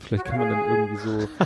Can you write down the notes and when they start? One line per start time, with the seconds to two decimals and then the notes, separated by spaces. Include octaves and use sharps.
0.16 F#4
0.23 C#5
0.31 F5
0.38 G#4